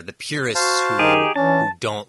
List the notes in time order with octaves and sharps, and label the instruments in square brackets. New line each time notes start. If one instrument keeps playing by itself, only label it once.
[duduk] F#4 [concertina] C5 F5 A5
[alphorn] D#3 [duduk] D#4 [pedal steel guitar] G4 G#4
[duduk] E3 [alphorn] C#4 [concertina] D4 [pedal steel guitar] A5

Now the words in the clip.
the purists who who don't